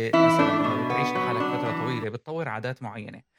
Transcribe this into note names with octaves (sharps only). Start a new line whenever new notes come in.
E3 E4
A3 D4
B2
B3
F#3
D4
E3